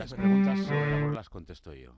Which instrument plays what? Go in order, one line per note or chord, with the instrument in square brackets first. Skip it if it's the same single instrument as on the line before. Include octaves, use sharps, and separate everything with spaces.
[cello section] G3
D3